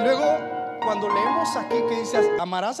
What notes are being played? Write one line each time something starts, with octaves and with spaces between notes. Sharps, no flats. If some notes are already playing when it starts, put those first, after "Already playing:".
Already playing: A#4 C5 F5
F#5
A#5
C6
A#5
G#5
A#4
G#4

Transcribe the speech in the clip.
luego, cuando leemos aquí que dice, amarás